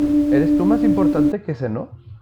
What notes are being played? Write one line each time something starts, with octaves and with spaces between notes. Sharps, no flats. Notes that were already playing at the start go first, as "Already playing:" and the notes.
Already playing: D4
D4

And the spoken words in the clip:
Eres tú más importante que ese no.